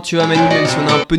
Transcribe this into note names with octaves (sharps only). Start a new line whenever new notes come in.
G#3 B4
F#2 C3 D#3 E3
F#4 D5 D#5
F2 C3
A4 B4 D5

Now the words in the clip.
tu vas Manu, même si on a un peu